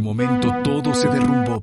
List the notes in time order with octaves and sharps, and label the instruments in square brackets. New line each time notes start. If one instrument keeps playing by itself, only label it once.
[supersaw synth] B3
B3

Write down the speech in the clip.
momento todo se derrumbó